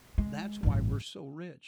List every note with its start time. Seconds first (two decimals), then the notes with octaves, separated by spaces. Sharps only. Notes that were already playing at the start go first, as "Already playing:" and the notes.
0.18 G#3
0.63 A1 G2